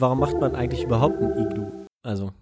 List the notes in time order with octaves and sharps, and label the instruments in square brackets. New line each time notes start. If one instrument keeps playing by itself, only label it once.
[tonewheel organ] D2 F4 A4
F4
E4 G4
D2 F4
B4
F4 A4
G3 E4 G4